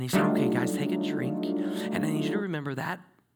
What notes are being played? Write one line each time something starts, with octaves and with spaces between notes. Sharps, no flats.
F#3 G3 A3 D4 D#4 F4